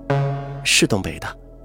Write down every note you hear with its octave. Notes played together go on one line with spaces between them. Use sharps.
C#3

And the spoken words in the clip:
？”“是东北的，